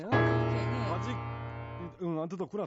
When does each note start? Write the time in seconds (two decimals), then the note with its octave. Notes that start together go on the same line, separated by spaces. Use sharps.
0.12 E1 A#2 E4 G#4 G#6